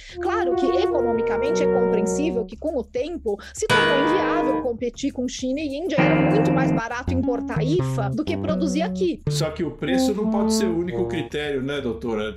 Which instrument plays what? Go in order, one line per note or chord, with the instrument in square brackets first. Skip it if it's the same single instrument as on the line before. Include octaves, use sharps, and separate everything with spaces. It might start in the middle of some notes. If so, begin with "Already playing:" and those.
[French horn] F4
[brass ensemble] F#4
B2 A#4
[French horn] F#3
[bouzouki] D#3 G#3 A#3 B4
[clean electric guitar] F2 D#3 C4
[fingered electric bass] F2
C#4
D#3
C3
G2
F#3
D3
[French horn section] C4
A3
A#2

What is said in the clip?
Claro que economicamente é compreensível que com o tempo, se tornou inviável competir com China e Índia e era muito mais barato importar IFA do que produzir aqui. Só que o preço não pode ser o único critério, né, doutora?